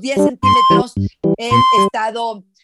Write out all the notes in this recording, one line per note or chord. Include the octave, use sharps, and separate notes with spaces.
G3 D4
G2 C6
E3 G3
G2
E3 G3
A#2 C6
G3